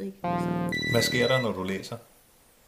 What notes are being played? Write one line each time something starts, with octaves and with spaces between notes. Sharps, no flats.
D#1 F3
B6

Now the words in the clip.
Ikke? Altså. Hvad sker der, når du læser?